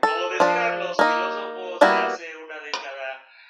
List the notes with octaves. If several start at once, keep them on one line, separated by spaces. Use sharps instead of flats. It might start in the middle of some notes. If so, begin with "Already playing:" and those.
A4
F3 D4
A#3 D#4
G3 A#3 B3 E4 F#4